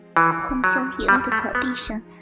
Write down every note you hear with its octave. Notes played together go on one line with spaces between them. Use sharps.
E3
F#3
G3
A3
B3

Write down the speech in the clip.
荒郊野外的草地上，